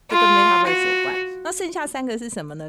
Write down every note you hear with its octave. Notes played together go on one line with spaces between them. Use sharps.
F4
F#4